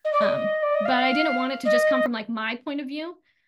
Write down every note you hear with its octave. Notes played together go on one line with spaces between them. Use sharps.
D#5
D5
D#5
D5
D#5
F5
D#5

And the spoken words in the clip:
Um, but I didn't want it to just come from like my point of view.